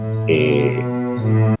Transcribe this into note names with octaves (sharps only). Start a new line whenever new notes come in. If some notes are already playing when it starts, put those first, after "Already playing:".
Already playing: A2
B2
A2